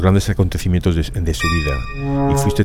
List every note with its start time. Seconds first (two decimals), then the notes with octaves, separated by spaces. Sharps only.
1.40 D6 A#6 D#7
1.89 C#3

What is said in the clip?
grandes acontecimientos de su vida y fuiste